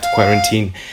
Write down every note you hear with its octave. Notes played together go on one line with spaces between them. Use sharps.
F5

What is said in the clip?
to quarantine